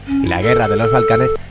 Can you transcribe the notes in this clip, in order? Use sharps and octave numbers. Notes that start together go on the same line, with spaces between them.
C#4
E4
A4
A4
A4